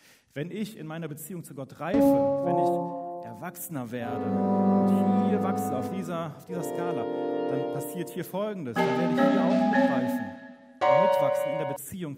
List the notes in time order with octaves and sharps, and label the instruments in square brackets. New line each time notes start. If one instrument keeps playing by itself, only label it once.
[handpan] C#4
[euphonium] F3
[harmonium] F2 G#2 B3
[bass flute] G3
[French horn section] C3 F3 D4 F4 A4 A#4
[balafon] F3 B3 G4 A#4 D#5 A5
F#3 G#3 B3 C#4 C#5
E5 G#5
B3 C4 C#5
[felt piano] C#5 D5 F#5 A#5 C6